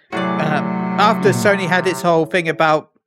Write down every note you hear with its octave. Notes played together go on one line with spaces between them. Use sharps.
A2 C3 F#3 F#4 G#4 D5